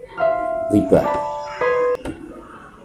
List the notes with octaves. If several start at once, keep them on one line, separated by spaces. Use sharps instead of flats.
E5 F5 C6 F6
D5 A5 B5
B4 D#5 C6 G#6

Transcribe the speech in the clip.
riba.